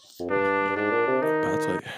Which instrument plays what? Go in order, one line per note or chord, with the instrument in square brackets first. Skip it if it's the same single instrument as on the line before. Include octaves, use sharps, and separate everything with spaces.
[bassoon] F2
[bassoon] G2 [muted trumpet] D4
[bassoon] G2
[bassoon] G#2 [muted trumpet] D4
[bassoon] A#2
C3
[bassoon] D#3 [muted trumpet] D#4